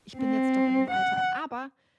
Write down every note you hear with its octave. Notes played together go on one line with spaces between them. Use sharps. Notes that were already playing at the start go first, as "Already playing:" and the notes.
C4
F#5